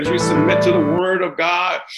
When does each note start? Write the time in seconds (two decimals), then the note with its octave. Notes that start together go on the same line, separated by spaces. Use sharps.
0.05 A2 B4
0.20 E3 G3 A4
0.35 A2 B4
0.49 D5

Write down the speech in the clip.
as we submit to the word of God,